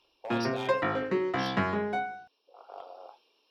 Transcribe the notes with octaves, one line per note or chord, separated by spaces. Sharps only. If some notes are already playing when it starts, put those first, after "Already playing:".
A#2
C3
C5
G#1
C4
F#3
C2
F#2
G#3
F#5